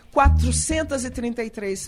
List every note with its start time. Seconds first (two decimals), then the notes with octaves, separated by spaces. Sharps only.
0.25 D#2
0.70 E2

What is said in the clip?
433